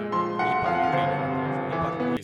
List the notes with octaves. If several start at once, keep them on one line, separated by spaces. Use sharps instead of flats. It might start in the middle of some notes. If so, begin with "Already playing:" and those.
Already playing: A#2 G#3 E6
F3 C6
B1 F#5
F2 F5
F#5
F5
G1 C5
C3
G1
E3
B3